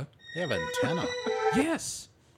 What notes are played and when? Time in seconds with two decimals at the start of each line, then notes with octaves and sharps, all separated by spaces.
0.18 A#6
0.51 B4
0.86 B6
1.18 A4 G5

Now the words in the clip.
an- They have antenna. yes.